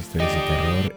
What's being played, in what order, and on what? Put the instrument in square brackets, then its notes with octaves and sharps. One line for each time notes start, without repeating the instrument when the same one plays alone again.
[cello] D3 D5 [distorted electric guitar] D#4 G#4 [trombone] G4 [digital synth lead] D#5